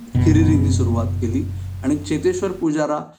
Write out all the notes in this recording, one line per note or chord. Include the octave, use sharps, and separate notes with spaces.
F#1 B2